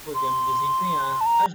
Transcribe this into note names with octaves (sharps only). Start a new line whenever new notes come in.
C6
A5
A#5